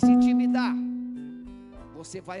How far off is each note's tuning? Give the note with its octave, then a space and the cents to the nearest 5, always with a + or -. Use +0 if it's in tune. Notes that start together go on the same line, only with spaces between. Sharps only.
B3 -5